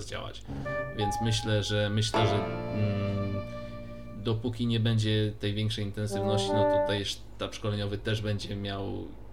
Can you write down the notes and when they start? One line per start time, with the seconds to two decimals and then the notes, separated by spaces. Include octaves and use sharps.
0.48 F#1 C#2 C#3
0.65 C3 D5
1.01 G#5
1.25 G6
1.69 F#6
2.14 A#1 G2 F3 E4 F4 A4 D5
6.11 G3
6.47 D4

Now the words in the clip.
zdziałać. Więc myślę, że myślę, że mm, dopóki nie będzie tej większej intensywności, no to tutaj sztab szkoleniowy też będzie miał